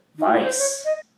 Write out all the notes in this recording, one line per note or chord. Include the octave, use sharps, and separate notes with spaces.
D#4
F#4
E4
C#5
C5
C#5
D#5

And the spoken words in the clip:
Vice